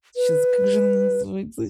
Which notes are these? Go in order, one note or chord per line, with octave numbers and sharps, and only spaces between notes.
B4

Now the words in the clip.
Сейчас, как же она называется?